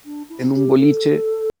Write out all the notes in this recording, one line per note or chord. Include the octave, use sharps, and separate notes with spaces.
D4
E4
G4
A4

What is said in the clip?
en un boliche